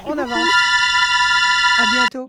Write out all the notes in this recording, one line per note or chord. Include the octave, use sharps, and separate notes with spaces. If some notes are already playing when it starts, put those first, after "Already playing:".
B5 F6 A6